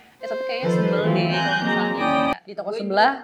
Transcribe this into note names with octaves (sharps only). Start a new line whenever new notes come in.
C5
D#3 F3 A4 B4 C5
E3 F#3 A3 C4 E4 F4
C4 G#5 A#5 F#6 G6
F#3 G#3 A#3 C4 A#5
D#2 C#4 E4 D5 G5 D#6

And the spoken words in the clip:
Ya tapi kayaknya sebel deh kalau misalnya kayak Di toko sebelah?